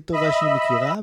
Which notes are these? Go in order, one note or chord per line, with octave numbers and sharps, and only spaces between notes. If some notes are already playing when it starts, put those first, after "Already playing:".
D#5 E5 B5